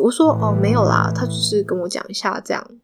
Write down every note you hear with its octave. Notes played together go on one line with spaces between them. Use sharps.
A2 E3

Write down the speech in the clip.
我说：“哦，没有啦，他就是跟我讲一下这样。”